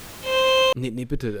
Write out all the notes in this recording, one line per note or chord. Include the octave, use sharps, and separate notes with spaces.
C5